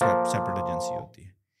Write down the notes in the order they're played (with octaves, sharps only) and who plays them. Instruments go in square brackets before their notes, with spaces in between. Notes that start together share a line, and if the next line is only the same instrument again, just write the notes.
[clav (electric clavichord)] F3 A#3 A4